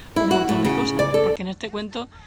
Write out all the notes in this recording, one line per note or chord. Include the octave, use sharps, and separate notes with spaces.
E4
F#4
A2
C#3
D5
A4